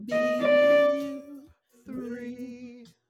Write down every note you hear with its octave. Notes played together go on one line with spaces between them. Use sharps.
D#5
D5